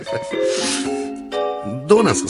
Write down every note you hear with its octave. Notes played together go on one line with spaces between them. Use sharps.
C#5 E5 A#5
E4 F#4 G#4 C5
A3 C4 C#4
G#4 F5 G5
G#4 B4 D5 F#5 G#5 D6
C#4 D4 F4